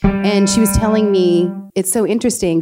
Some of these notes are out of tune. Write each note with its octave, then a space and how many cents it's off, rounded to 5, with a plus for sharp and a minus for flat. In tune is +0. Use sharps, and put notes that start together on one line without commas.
G3 +5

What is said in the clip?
and she was telling me it's so interesting.